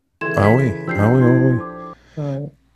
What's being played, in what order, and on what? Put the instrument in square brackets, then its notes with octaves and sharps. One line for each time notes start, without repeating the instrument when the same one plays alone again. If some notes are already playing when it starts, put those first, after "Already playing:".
[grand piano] C#3 E3 [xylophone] A4 G#6 E7 [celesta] C6
[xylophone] B6
[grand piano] F3 D4 G4 [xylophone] E6 G6 C7
[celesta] E4 C6 G#6
A4 C5 D6